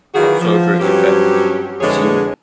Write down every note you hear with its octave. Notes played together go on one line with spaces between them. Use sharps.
D#3 E3 F#3 F4 F#4 G#4
F3
G2 F#3 C4 C#4 G4
F2 D3 E3 G#3 G#4 C#5